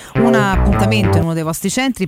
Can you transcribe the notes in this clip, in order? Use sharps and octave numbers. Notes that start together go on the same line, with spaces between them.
C3
B1
A2
G2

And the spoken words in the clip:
un appuntamento in uno dei vostri centri.